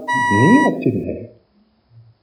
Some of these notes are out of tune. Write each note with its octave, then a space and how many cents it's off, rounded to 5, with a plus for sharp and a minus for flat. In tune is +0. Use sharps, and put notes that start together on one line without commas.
B5 -30